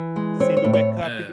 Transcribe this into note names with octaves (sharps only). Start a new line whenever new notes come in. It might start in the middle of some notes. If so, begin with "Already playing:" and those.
Already playing: E3
G#3
C4 C#5
C#5
A2
C#5